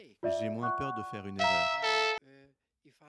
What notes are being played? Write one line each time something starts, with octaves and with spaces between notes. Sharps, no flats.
F4 D5 E5
F#5 C#6 F#6
E5 F5 A#5
A4